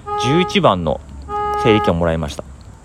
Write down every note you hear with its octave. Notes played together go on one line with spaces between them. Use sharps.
G#4
G#4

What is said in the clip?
11番の 整理券をもらいました、